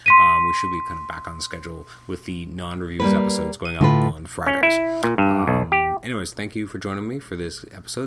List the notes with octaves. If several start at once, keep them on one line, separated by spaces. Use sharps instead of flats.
C6 B6 D#7
G3 A#3 B4
D#7
A2 D3 F4 B4
C#4
E4
A#2
G2
B1
G4